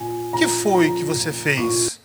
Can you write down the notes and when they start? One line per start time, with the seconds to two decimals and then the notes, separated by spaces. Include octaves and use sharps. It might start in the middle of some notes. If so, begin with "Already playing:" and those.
Already playing: A#2 G#5
0.33 A#2 A#5
0.75 F3 A#5
1.15 A#2
1.57 A#2 C#6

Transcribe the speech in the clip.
que foi que você fez?